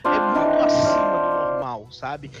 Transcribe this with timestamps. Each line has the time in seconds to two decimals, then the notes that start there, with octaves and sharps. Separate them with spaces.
0.04 C4 D4 F4 C5
0.34 D#3 E3 D4
0.85 F4 C5 D5 F5